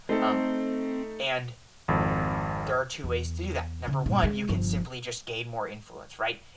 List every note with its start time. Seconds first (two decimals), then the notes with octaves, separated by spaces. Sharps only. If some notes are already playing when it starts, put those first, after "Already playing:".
0.09 A3 C4 D#4 A4
1.88 G#1 F2
3.04 E2
3.87 C#3
4.06 G2 A#2
4.23 G#3
4.48 G1 F3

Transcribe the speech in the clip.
Um, and there are two ways to do that. Number one, you can simply just gain more influence, right?